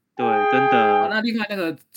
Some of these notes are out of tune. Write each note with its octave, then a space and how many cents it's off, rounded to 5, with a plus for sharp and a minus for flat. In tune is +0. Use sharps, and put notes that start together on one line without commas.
G#4 +0 G5 +15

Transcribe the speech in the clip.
对，真的。那另外那个